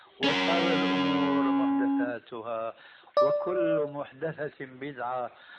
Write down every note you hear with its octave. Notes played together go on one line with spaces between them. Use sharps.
C#4 A#4
D5